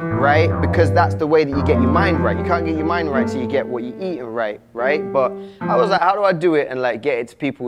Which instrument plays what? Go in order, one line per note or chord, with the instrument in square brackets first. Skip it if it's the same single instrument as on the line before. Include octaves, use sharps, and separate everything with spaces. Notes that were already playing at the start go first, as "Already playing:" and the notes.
Already playing: [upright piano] E3
[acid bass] A2
G2
F2
G2
[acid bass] F2 [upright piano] C3
[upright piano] A#2
E3
F3
G3
G3
A#3
[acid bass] G2 [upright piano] A3
[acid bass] A#2
[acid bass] A2 [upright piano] G3
[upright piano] F3